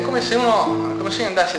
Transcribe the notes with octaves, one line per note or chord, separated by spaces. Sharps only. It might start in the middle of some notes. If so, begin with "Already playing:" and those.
Already playing: A#2 F3
A2 E3 E4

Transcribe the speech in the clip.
come se uno, come se io andassi